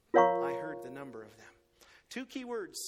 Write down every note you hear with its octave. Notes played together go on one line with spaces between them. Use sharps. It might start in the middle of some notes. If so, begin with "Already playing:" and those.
F4 A#4 C#5 F5 A#5 C#6